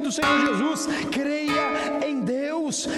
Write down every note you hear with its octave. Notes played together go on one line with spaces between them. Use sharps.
G#3 C#4 D4 F4 F#4 C#5
E4 A4 D#5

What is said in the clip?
do Senhor Jesus, creia em Deus,